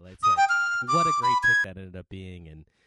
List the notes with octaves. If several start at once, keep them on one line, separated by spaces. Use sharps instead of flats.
D#6
G5
F6
D6
B5
G#6